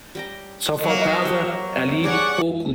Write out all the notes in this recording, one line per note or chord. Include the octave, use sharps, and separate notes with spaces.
G3 G5 A#5
F#3 A#3
G4 C5 D5
G3 G#4 C#5 D5 F#5 C#6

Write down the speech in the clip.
Só faltava ali pouco